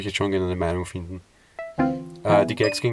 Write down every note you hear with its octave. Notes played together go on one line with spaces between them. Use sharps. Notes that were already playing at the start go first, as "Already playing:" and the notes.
E5
D2 E3 C4 F4
E3 B3 E4 G#4
D4 D#7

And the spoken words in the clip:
ich jetzt schon gerne eine Meinung finden. Äh, die Gags gehen